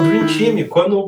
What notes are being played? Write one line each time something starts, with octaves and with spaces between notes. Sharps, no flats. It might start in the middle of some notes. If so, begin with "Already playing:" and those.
Already playing: E4
D#3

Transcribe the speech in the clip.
Dream Team, quando